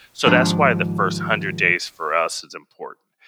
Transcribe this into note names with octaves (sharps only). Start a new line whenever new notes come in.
D#2 G#2 F3 D4 A#5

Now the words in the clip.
So that's why the first 100 days for us is important.